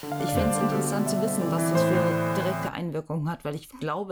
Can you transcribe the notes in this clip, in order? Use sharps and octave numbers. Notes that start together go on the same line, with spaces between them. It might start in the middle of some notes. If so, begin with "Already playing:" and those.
D3
F5
D4
D5
G3 C5
D3
G4
B2 A4
B2
G3 E5
C4
E3 D5
E3
A2 C5
A2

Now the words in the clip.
Ich fände es interessant zu wissen, was das für direkte Einwirkungen hat, weil ich glaube,